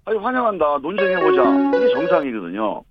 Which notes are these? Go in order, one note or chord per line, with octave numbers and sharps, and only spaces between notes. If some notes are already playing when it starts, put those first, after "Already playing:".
C#5
F#4
C#4
B4
C#5